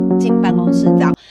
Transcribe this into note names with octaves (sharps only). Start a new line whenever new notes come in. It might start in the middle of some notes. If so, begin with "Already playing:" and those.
Already playing: F#3 A#3 C#4
F#3
A#3
F3
C#4
F3